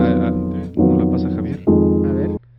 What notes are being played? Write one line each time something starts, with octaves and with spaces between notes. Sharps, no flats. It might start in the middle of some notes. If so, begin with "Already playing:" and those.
Already playing: F2 D#3 F#3 B3 F4
F2 D#3 F#3 B3 F4
F2 D#3 G#3